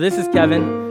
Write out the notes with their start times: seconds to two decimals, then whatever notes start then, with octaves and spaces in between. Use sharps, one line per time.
0.11 F4
0.34 G#2
0.57 A#3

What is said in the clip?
this is Kevin